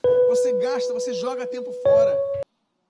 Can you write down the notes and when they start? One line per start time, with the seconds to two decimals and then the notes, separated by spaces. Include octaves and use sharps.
0.04 B4
1.86 C#5